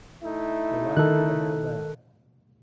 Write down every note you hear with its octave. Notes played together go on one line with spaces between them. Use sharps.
A3 D#4 E4
D#3 A4 F#6